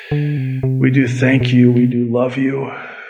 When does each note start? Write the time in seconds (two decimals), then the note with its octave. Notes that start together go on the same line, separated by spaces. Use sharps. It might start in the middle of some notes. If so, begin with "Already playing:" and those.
0.12 D3
0.37 C3
0.63 C3
1.02 B2
1.41 B2
1.78 C3